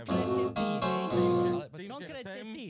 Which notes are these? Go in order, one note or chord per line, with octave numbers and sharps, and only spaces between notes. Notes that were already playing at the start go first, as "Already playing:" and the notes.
F2 G#2 F#3 A3
F#4
D#3 G#3 A#3
F#3 A3 C#4 C5
B1 G#2 B2 F4